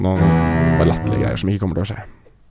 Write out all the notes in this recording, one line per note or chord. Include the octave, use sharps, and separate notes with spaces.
E2 E3
C3
G#2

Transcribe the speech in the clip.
Noe latterlige greier som ikke kommer til å skje.